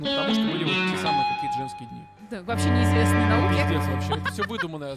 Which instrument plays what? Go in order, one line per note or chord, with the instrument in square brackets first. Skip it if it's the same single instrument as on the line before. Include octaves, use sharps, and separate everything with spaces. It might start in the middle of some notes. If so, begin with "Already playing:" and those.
[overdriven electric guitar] C#4
A3
D#3
F#3
F#2
G#5
[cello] F#2 D3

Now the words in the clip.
Ну потому что были вот те самые какие-то женские дни. Да, вообще неизвестные Да науки. пиздец вообще, это все выдуманное.